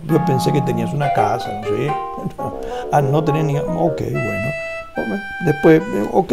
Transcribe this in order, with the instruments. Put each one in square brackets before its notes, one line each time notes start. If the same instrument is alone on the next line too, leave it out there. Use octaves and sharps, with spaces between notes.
[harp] F3 G#3 C#4
[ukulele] B4 D5 F5 G5
G4 G#4 F5
B4 F#5
G#4 D5
F4 G4 A#4
[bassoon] C#4
C2
B3
D2
G#2
F2
C#4
C#3
B4
D#4
D#2
[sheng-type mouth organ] E5
G5
G5
B4